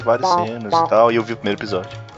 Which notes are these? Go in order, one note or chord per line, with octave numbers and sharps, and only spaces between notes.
F#3
F3
E3